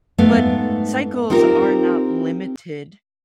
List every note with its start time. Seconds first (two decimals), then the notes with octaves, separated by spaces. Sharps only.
0.18 G#2 A3 B3 F5
1.30 C4 D#4 F4 G4 A#4